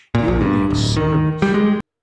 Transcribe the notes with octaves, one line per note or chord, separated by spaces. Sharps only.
A#2
A#1
G2
D1
D#3
G3
G#3